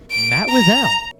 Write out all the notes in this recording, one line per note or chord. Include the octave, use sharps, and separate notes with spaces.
D7
A#5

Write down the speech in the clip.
Matt Wizzell.